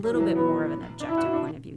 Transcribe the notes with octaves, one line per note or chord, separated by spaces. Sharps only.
F#3
E3
F#3
B3
D4
E4
F#4
E4
D4